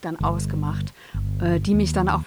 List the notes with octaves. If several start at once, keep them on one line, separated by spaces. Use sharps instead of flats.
G1
G1
D#2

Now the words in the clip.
dann ausgemacht, äh, die mich dann auch